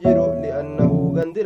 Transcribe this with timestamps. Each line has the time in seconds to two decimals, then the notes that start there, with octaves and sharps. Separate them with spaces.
0.05 E2 E3 G3 C#5 E5
0.79 E2 C#3 F3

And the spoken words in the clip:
jiru li'annahu gandi